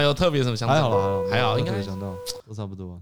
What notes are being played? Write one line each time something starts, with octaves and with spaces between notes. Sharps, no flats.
B4